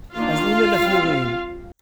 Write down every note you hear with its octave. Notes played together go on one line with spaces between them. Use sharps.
D#3 A#3 D4 F4 F5
G3 C4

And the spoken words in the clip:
אז הנה אנחנו רואים